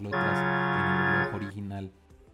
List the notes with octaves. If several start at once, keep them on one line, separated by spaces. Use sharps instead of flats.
C#3 F#3 F4 G#6 A6